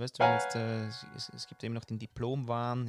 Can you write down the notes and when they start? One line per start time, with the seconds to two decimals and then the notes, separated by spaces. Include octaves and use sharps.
0.20 B4 C#5 F5 F#5 G#5 A#5